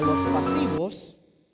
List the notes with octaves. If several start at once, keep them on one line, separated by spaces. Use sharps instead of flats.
F#2 D6
C#3 F#3 B3
F#2 E6